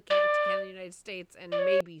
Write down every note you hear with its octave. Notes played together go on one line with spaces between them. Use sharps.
D5
D5
C#5